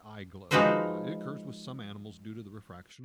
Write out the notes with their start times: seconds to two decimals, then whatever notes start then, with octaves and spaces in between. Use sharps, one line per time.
0.51 F3 G#3 D#4 F#4 B4 C5